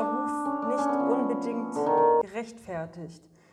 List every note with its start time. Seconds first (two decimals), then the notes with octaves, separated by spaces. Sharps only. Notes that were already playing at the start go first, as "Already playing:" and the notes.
Already playing: D4
0.45 C#4
0.62 D4
0.78 C#4
0.89 B3
1.00 F3
1.75 D3
1.86 D#3
1.98 D#3